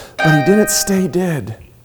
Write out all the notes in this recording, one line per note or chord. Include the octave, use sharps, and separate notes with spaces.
D#5 G5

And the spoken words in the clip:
but he didn't stay dead.